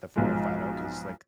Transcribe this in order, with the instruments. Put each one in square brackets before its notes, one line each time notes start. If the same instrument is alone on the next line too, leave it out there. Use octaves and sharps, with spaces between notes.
[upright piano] B1 G#2 F3 G#3